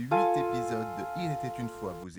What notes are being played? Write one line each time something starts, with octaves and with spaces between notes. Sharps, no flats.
F4 A4 F5 G#5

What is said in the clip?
8 épisodes de Il était une fois vous